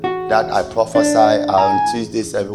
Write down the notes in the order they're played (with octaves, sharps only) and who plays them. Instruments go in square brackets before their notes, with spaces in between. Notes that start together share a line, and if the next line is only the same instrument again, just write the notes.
[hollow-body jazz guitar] F#4
D4
[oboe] G#5 [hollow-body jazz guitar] A#5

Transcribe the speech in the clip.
that I prophesy on Tuesday seven.